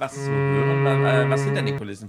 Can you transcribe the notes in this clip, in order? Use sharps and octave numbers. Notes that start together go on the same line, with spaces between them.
C#3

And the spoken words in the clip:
was zu hören, äh, was hinter den Kulissen